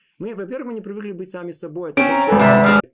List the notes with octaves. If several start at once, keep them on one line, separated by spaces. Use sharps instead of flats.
C4 C#4 D7
A#5
G#1 A4 B4 G#5
C3 G3 D5 E5
F3 G#3 D4 F6